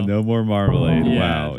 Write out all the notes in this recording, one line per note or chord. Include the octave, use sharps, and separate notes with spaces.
C3
C#3
B3
E3
A#3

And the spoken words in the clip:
No more marmalade. Yeah, wow.